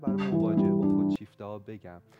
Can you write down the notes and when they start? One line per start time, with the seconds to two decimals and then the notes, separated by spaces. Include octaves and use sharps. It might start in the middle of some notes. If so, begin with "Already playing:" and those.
0.07 G3
0.32 E3
0.57 G3
0.82 D4